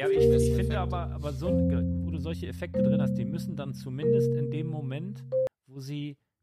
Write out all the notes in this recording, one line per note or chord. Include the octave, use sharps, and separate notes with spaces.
G4
D2 C3 A#3 A#4
F2 F3 C4 C5
C3 G3 A#3 C5
C3 A#3 A#4
C5